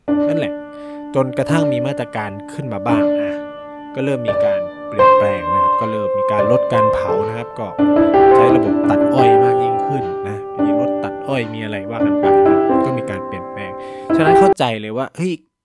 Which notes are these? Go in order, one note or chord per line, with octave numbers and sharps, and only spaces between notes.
D4
D4
D4
D5
C5
D5
C5
A4
D4
E4
G4
C5
E4
D4
D4
D4
G4
D4
D4
G4
E4
C4
E4
G4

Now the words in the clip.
นั่นแหละจนกระทั่งมีมาตรการขึ้นมาบ้างอะก็เริ่มมีการเปลี่ยนแปลงนะครับ ก็เริ่มมีการลดการเผานะครับ ก็ใช้ระบบตัดอ้อยมากยิ่งขึ้นนะมีรถตัดอ้อยมีอะไรว่ากันไปนะครับ ก็มีการเปลี่ยนแปลงฉะนั้นเข้าใจเลยว่าเฮ้ย